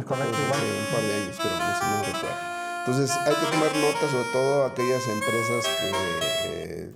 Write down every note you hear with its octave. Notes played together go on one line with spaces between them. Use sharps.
C4
C4
E3 A#3 C#4
E4
F4
G4
C#4
E4
F4
F4
E4
A#3
E3 G3 C4
C#4
A#4
C5
C#5
G4 C#5 E5
E4 A#4 C#5
E5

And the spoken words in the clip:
Es correcto, Hace igual. un par de años, creo, no si me lo recuerdo. Entonces, hay que tomar nota, sobre todo aquellas empresas que eh,